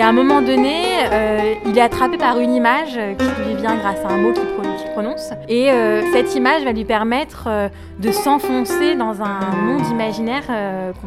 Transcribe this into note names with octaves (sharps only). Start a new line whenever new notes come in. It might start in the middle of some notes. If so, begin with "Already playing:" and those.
F4
G4
G#4
A#4
A#4
G#4
G#4
G4
F4
D#4
C4
C#4
D#4
F4
G4
D#4
F4
F4
G4
G4
G#4
G4
F4
G3
G3
F3
D#3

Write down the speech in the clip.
à un moment donné, euh, il est attrapé par une image qui lui vient grâce à un mot qu'il qu prononce. Et euh, cette image va lui permettre euh, de s'enfoncer dans un monde imaginaire qu'on